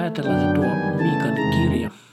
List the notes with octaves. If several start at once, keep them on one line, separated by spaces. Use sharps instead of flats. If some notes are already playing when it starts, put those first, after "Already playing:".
Already playing: A3
F#2 D3 F#3 B3 D4 G5
D#3 G3 B3 G#5
C#3 E3 A3 A5
E2 C3 D#3 G#3 A#5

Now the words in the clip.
ajatella, että tuo Miikan kirja